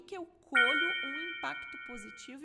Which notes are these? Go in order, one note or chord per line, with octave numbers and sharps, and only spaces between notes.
F6 F#6 A#6 C#7 D7 G7